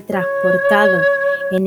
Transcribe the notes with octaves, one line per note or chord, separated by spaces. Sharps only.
C#5
C#5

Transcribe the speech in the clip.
transportado en